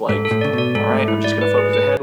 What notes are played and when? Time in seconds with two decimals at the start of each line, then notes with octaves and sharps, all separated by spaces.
0.09 G#2 A4
0.25 A4
0.31 A2
0.41 C#3 D5
0.53 B2
0.58 D5
0.75 G#2 A4
0.91 A3
1.08 E4
1.24 D5
1.41 B4
1.58 G#4
1.73 B4